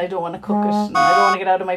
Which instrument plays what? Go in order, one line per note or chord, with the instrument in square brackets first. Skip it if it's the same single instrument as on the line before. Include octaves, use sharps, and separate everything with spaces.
[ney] G#3
[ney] F5 [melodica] F#5 C#6 D#6